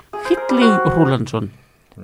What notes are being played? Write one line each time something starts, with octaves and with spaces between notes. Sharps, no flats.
G#4
C5
A#4
G3
F#4